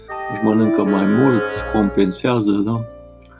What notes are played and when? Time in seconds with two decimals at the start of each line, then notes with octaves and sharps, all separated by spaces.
0.09 G4 D#5
0.46 E4
0.63 D5
0.85 G#2 C#4 G#4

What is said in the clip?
își mănâncă mai mult, compensează, da?